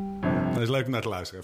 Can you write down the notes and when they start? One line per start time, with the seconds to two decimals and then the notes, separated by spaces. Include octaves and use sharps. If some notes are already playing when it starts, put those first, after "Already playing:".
Already playing: G3
0.23 G1 F2 C3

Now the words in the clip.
Ja. Dat is leuk om naar te luisteren.